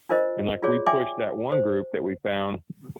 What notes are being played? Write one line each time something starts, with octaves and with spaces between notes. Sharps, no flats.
D4 F4 A#4 C5 D#5
F4 F#4 G#4 C#5 D5
D5 E5 G5 G#5 C6 D6
C5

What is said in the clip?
And like we pushed that one group that we found